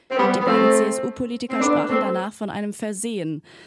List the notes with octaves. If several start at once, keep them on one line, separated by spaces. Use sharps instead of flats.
C4
G3 B3
B3
A3 C4
C4
B3 D4
A3 C4